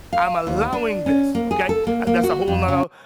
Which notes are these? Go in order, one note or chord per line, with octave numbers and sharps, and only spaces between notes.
F5
D#2
D4
C#4
A#3
G#4
A4
A#3
A#3
F#4
F2
C#3